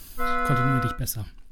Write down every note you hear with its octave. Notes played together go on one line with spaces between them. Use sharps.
B3 B4 F5 C6 E6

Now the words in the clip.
kontinuierlich besser.